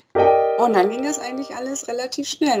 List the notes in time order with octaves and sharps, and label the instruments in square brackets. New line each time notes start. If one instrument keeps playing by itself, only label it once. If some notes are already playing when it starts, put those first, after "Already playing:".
[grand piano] G4 A#4 D5 D#5 G5